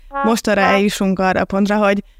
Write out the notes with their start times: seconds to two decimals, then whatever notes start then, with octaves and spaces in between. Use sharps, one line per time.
0.13 C#4
0.61 C4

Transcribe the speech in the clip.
most arra eljussunk arra a pontra, hogy